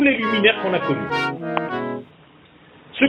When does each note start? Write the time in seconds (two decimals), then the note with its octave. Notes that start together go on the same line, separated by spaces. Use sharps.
0.21 A#2 G#3 C#4 E4 A#4 C#5
0.51 B2 G#3 B3 D#4
0.80 C#3 E3 G#3 C#4 A#4 C#5
1.09 C#3 E3 B3 F#4 A#4
1.39 E3 A#3 D#4
1.69 B2 G#3 C#4 E4 F#4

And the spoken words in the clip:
les luminaires qu'on a connus. Ceux